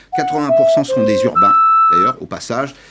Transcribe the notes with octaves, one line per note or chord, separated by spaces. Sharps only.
F#5
E5
C5
E6